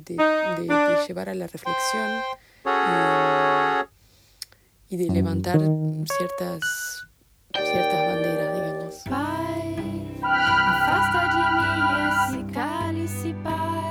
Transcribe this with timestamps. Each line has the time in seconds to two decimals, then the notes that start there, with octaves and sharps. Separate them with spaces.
0.19 D#4
0.69 D4
1.66 C5 G5 C6
2.66 C#4 F#4 G#4 A4 C#5
5.09 F#2
5.54 D#3
6.10 C#5
6.62 F#6
7.56 D#2 D5 G5
10.22 G5 B5 F6 F#6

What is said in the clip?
de, llevar a la reflexión y, y de levantar ciertas, ciertas banderas, digamos. Pai, afasta de mim esse cálice.